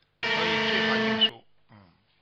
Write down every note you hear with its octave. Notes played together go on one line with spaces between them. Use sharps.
A3 A#4